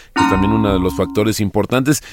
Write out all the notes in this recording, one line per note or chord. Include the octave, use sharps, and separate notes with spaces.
C#4 E4 A#5 C6 F6